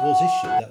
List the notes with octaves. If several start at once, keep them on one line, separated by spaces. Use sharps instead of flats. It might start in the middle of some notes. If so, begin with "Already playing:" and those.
Already playing: F#4
A2 F#3 F#4